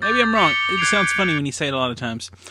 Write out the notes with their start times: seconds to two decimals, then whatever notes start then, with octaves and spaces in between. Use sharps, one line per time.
0.02 D6 G6 A6
0.35 B6 C#7 F7 G7
0.78 F#6 G#6 C7 D7 F7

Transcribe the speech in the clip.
Maybe I'm wrong. It sounds funny when you say it a lot of times.